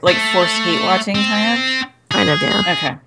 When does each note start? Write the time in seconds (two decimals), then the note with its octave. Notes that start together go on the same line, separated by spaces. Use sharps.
0.08 A3
1.15 C4
2.12 G#4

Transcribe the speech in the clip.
Like forced hate watching kind of? Kind of, yeah. Okay.